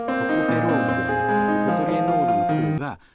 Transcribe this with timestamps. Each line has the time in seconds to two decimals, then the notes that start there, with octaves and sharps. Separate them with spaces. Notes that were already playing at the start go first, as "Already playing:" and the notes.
Already playing: A#3
0.08 C4
0.29 D#4
0.48 A#2
0.69 C4
0.88 C4
1.09 G#4
1.29 G#3
1.48 D#4
1.68 F3
1.89 F3
2.08 F4
2.28 F4
2.49 D#3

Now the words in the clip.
トコフェロールではなくてトコトリエノールの方が